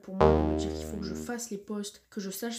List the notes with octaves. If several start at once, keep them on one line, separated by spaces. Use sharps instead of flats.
D#2